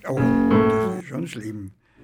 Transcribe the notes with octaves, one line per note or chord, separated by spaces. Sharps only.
F#1 C#3
A2
F#3